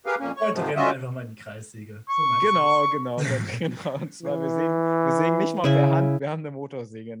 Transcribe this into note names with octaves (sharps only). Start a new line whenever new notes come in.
G4 G#4 A#4 B4 F5
F2 A#2 A#3 C#4
C#5 C#6
G#2 C3 D#3 F3
G3 C#4 F4 F#4 D#5 E5
C#6
E3
C#3 E4 E5